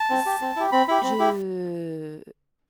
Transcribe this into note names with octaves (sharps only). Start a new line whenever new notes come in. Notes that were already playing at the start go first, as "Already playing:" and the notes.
Already playing: A5
C4
G4
C4
E4 G4
C4 B5
E4 G4 B5
C4
E4 G4